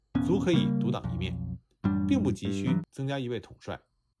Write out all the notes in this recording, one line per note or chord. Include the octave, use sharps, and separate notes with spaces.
E1 A1 B3 C#4
C#3 G3 A#3
B1 F2
A1 F#2 G3 D4
G2
G2 E3 F#3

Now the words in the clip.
足可以独当一面，并不急需增加一位统帅。